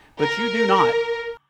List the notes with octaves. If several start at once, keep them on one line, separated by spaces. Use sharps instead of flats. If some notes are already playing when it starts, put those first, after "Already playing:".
A#4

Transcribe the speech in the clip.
but you do not.